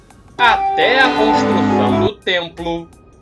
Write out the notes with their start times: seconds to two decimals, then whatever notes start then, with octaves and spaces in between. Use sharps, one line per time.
0.39 G4 G5
0.81 D3
1.04 B3 D4 G4 A5
1.35 G#2 D3 C4
1.70 F#4 G#4
1.93 E4